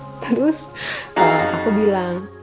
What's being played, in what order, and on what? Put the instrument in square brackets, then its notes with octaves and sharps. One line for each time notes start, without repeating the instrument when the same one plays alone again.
[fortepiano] F2 D#4 F#4 G#4 F5 A#5